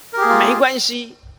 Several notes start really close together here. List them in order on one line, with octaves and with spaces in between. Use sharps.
A#4 G4 G#4 A#3 F4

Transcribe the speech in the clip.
没关系，